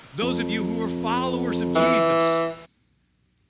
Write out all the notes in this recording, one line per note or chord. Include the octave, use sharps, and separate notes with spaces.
F2
E3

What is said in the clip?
Those of you who are followers of Jesus.